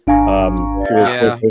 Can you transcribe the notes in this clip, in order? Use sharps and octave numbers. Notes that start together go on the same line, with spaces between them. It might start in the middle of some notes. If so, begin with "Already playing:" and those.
G#1 D4 F5 G#5 A#5 C#6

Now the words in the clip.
Um, through Yeah.